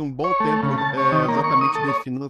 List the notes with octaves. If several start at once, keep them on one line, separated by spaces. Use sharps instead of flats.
C#5
A3
C#3
A5
C#5
D#3
A#3
C#6
D#6
A4
C#5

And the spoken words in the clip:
um bom tempo é, exatamente refinando,